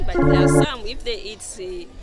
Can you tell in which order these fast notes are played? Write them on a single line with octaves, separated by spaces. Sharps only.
F4 C#4 D3